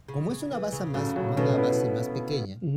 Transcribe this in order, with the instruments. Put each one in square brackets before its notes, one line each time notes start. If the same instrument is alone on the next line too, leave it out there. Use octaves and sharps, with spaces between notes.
[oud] C#3
C#3
E3
C#3
[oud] A2 [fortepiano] C#3 F#3
[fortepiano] C#3 F#3
[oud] B2 [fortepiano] A3 C#4
[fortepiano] B3 E4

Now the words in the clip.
Como es una base más, una base más pequeña,